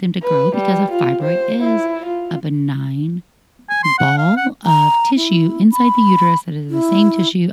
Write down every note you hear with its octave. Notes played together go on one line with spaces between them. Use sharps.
B4
G3
F4
C5
E4
F4
G#5
C6
F#5
F5
F#5
A#5
E4
B5
E4